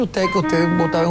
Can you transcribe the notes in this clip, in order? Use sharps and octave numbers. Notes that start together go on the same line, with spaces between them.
C6
D#4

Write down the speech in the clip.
usted que usted votaba en